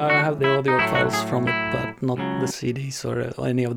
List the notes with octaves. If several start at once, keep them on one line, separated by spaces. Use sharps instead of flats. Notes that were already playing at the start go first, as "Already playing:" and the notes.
Already playing: C#2 C#3 E3
F#4
E4
D#4
A2 F#3 A3 E4
F#4
G#4
E4
C#2 C#3 F#3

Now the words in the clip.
I have the audio files from it, but not the CDs or uh, any of